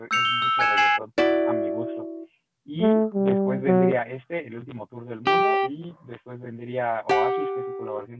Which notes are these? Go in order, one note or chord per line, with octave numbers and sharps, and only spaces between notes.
E6 G6 C#7 F7
G7
E6
G#5 F#6 G#6 C#7 E7
G#5 G#6 C7 E7 F#7
E4 F#4 D5
A3
G3
F#3
G4
G4 F#5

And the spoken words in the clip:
es mucho reggaetón a mi gusto. Y después vendría este, el último tour del mundo, y después vendría Oasis, que es su colaboración